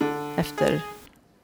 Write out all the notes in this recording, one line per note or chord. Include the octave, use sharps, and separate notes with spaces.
D3
G#4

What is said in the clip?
efter